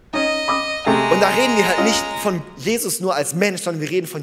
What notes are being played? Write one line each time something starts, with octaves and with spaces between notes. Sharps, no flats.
C#4 D#4 D#5
B5 D6 D#6
C3 G#3 A3 G#4 A#5
C#4 F4 D#5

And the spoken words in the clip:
Und da reden wir halt nicht von Jesus nur als Mensch, sondern wir reden von